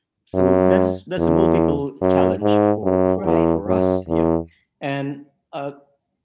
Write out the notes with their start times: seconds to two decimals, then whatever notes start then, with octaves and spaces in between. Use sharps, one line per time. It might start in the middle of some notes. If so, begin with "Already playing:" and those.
0.34 F#2
1.18 E2
2.01 F#2
2.42 G#2
2.84 F#2
3.25 E2
3.67 F#2
4.09 E2